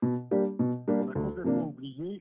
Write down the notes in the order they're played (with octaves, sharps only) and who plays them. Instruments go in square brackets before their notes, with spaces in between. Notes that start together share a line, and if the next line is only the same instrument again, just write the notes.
[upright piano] B2
G3 A#3 D4 G4
B2
G3 A#3 D4 G4
D2
C3 F3 A#3 D4